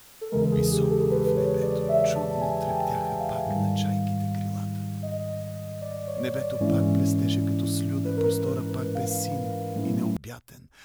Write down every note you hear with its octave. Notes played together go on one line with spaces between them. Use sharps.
A4
E2 C#3 E3 G#3 A#4
G#4
G4
G#4
A4
B4
C#5
D5
E5
A5
G#5
G5
F5
G#2 D#3 G3
D#5
D5
C#5
D5
G#2 E3 G#3 C#4 E4
B4
A#4
A#4
B4
F5
A2 F#3 A3 C#4 E4